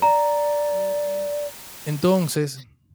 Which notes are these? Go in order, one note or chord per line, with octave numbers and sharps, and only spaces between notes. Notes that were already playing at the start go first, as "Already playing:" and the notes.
D5 A#5